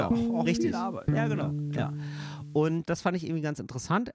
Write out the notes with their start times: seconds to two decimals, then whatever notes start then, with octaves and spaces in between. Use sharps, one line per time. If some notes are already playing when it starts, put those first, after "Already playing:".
0.10 A#3
1.08 D3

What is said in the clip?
Ja, auch- Richtig. viel Arbeit Ja, auch, genau. ja, klar. Ja. Und das fand ich irgendwie ganz interessant.